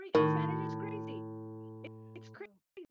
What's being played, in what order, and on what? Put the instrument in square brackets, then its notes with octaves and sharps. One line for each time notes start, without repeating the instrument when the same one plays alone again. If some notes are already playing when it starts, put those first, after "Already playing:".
[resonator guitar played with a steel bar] A2 [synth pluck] D#3